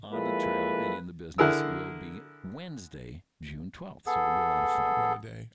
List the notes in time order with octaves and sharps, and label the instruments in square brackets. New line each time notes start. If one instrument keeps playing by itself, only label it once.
[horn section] F3 G#3 A#3 E4 A4 B4
[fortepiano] D3 E4 G#4 A#4 E6
[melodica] B3 G#4 A4